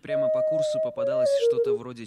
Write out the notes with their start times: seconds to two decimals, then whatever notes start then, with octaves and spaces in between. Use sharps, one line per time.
0.09 D#5
0.97 C#5
1.11 D#5
1.26 C#5
1.41 A#4
1.56 A#4
1.65 G#4